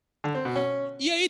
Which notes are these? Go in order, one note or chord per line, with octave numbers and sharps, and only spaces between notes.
D3
C4
B2
C#4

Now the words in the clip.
E aí